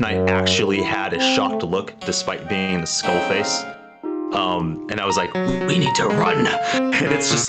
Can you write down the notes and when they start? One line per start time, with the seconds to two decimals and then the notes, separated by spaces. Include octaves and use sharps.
0.02 F#2
0.75 E4
1.16 C4
1.47 A3
2.02 F#3
2.47 D#5 G5
3.03 C#3 F#3 A3 C4 D#4 G5
3.40 F5
4.03 D#4 F4 G4
5.10 A#5
5.35 F#3
5.61 F#3
5.86 A#5
6.10 G#3
6.26 A4
6.53 F5
6.74 C4
6.94 D#7
7.07 C#3
7.30 A#2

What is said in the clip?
knight actually had a shocked look, despite being in the skull face. Um, and I was like, "We need to run!" And it's just